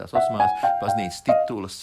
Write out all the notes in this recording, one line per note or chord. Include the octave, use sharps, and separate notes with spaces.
E5 F#5
F#5 G#5
F5 G5
F5 G5
D#5 F5